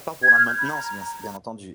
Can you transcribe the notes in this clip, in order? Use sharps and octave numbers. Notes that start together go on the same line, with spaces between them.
G#6
F6
G6
B5
A#5